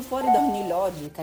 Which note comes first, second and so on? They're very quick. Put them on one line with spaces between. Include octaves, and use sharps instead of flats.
A5 D#5 F#5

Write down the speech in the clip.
fuori da ogni logica,